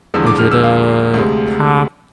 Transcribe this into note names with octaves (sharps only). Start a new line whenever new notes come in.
E2 D3 F3 G#3 E6
D6
F6
E6
F5
D2 C3 G#3